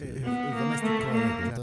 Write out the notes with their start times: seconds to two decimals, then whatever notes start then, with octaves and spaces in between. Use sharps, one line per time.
0.24 B3
0.53 A#3
0.83 A3
1.11 A#3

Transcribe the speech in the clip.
Eh, eh, es- doméstico. correcto. claro.